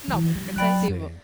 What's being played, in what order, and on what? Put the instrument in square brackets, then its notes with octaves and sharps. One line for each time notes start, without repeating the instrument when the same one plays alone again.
[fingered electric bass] F#3
E3
G3
[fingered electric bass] F#3 [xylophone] D5 G5 B5 F#6